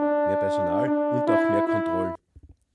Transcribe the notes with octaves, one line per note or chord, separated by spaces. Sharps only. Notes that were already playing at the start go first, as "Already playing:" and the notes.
Already playing: D4
D4
E4
E4